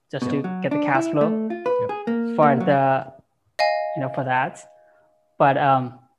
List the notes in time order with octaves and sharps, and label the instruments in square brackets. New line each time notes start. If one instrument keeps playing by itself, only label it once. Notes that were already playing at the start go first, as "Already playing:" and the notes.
[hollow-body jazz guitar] B2
F#3
D4
E4
A3
F4
B4
G#4
A#3
A#3
F#3
[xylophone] D#5 F5 G#5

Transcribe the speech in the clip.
just Yep. to get the cash flow Yep. for the, you know, for that. But um,